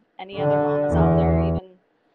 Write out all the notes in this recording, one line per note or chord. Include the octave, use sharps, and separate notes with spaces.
D3
E2